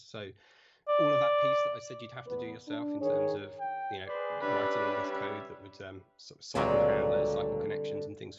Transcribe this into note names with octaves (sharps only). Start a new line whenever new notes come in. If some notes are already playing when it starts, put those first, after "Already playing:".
D5
E2 B3 B4
D4
D#3 G#4 C#5
G5
G#4 B4 C5 D5
G3 C#4 D4 B4 E5
C#2 A#2 D3 F#3 G3 C4